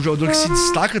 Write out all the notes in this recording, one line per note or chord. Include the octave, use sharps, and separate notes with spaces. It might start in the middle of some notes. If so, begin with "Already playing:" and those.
D#4
F4